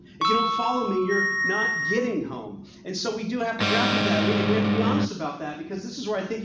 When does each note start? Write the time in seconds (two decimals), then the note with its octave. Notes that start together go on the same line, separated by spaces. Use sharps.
0.21 C#6 E6
1.08 A#6
3.61 G#2 G3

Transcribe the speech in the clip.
If you don't follow me, you're not getting home. And so we do have to grapple with that. We, and we have to be honest about that because this is where I think